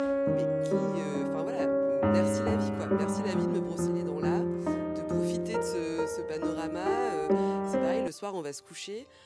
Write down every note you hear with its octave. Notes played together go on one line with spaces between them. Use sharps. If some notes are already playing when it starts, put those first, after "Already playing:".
Already playing: C#4
D#3
G3
C#4
C#4
G#2
G#2
G3
F3
F3
F3
D#4
F3
A#4
A#4
D#4
G4
G3
C4